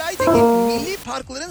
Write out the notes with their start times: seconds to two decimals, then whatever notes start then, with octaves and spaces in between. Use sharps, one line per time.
0.20 C5
0.27 E4
0.35 A#3